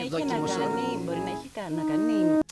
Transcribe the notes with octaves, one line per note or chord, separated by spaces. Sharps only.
A#1 A#2 F#3 C#4 F#4 A#4
E4 G#4
D#4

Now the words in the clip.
είχε να κάνει, μπορεί να είχε να κάνει,